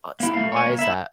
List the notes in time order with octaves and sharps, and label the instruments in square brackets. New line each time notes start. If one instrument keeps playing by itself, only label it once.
[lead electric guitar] A#3 E4
A3 F5
C#5 G#5
A#3
E4 E5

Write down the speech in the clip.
Uh, so why is that?